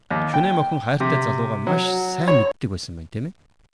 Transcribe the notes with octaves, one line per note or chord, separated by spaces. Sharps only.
D#2
G5
C3
F#3
C#5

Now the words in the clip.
шүнэм охин хайртай залууга маш сайн мэддэг байсан байна тийм ээ.